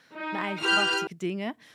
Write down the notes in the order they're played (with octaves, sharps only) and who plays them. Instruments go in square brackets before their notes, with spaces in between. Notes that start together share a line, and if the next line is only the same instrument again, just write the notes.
[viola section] D#4
[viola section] E4 G4 B4 [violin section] F6 G6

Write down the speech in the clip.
mijn eigen prachtige dingen,